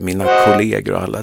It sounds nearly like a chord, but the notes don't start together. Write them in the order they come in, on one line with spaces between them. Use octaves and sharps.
C5 F#4 D#5